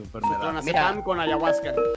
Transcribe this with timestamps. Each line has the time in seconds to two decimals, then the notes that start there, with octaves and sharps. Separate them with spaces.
0.24 A#5
0.74 G5
1.27 E4
1.47 D5
1.77 A#4